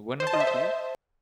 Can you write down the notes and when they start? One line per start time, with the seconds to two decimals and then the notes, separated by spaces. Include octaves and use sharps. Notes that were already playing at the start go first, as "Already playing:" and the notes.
0.20 C5
0.27 A5
0.34 D#5
0.40 E5
0.47 C5